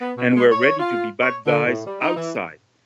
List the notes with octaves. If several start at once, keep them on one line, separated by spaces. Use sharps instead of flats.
B3
B2
G#3
C#5
F4
C#5
D3
A2
G3
D#4
E3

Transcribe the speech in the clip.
and we're ready to be bad guys outside.